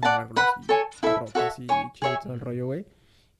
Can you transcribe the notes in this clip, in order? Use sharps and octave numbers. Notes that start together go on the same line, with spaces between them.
D5 F#5 A5
B4 F#5 B5
A4 C#5 G#5
E4 A4 E5
F#4 A4 C#5 E5
C#5 G#5 C#6
G#4 C#5 E5 G#5